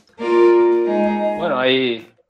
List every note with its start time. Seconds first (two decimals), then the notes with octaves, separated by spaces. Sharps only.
0.18 A#3 F4 A#4 D5
0.85 G#3 D#4 G#4